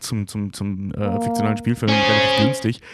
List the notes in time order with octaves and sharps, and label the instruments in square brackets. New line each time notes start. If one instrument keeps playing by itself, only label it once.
[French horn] A#3
[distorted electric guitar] C#4 G#4 [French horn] C5